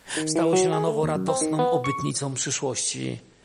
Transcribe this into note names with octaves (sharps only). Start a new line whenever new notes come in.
D#3
E3
F#3
G#4
A3
D#2
F#2
C4
D#3
B3
C#6